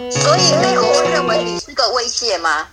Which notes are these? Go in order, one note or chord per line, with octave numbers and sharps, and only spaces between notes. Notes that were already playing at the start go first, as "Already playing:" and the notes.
Already playing: B3
C#3
F#3
B3
F#4
F3
F4